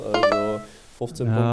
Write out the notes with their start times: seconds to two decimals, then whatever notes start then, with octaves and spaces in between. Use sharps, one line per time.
0.14 F4
0.23 D5
0.32 E5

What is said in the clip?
Also 15 ja.